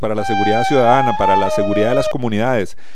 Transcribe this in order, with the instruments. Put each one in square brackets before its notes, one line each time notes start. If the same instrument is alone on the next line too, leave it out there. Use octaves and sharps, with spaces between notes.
[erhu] G5
G#5
A5
D#5